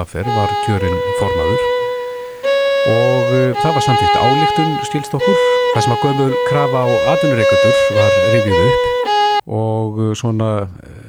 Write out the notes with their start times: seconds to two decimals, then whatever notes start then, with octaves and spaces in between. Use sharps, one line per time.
0.25 G#4
0.80 B4
2.45 C#5
3.55 G#4
5.20 B4
5.75 G#4
6.30 B4
6.85 C#5
7.40 C#5
7.95 C#5
8.50 B4
9.06 G#4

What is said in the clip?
vaffer, var kjörinn formaður og það var samtíkt álíktun stílst okkur. Það sem að gömul krafa á atvinnureikutur var rivið upp og svona